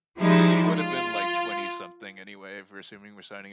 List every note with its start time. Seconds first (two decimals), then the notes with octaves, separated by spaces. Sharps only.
0.19 F3 G3 G#3 D#4 E4
0.76 F4